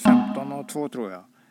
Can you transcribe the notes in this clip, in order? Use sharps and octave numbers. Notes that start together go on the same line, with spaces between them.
G#3 B3